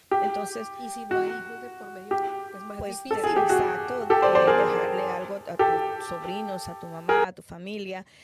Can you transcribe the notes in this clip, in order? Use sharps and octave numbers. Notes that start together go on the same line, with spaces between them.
G4
F#4
G4
A4
G#4
G4
F#4 G#4
G4 A4
C5 D5
C5 D5
G#4 A#4
G4 A4
G#4 A#4